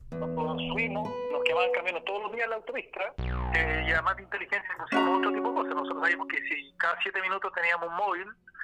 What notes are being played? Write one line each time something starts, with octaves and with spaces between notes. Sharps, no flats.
E2
B4
B1
C#4 F#4 A#5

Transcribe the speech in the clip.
cuando subimos, nos quemaban camiones todos los días en la autovista, eh, y además de inteligencia pusimos otro tipo de cosas. Nosotros sabíamos que si cada siete minutos teníamos un móvil,